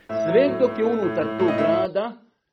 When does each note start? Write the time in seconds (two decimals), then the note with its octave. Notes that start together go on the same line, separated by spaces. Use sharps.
0.09 A2 E5
0.28 F#3
0.47 A2
0.65 A2
0.84 A3
1.03 A2
1.21 A2
1.39 A2
1.48 D#5
1.58 A2 E5